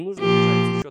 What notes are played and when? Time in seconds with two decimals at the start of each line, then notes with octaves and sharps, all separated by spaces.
0.20 A#2 F3 G4